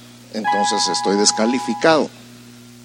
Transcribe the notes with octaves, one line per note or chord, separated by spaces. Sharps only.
G#5 B5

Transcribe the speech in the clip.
entonces estoy descalificado.